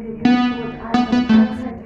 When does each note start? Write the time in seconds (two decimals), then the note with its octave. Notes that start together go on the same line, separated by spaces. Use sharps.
0.25 B3
0.94 B3
1.12 B3
1.29 A3